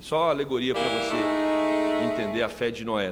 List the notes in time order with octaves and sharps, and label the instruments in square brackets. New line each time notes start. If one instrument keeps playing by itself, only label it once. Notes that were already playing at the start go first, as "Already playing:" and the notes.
[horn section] E3 G3 A#3
[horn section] G#3 A3 [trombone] D#4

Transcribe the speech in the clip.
Só alegoria para você entender a fé de Noé.